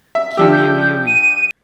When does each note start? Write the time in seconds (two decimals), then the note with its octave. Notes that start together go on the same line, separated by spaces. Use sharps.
0.15 E5
0.37 F3 D4 G4 E6
0.52 G6
1.07 D#7